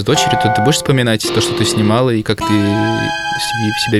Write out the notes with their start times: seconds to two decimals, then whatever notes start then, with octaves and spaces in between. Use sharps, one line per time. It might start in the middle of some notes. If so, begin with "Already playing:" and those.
0.14 F3 G4 F#5
1.25 F4 G4 A#4
2.41 E4 G#5 G6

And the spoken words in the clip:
с дочерью, то ты будешь вспоминать то, что ты снимала, и как ты себя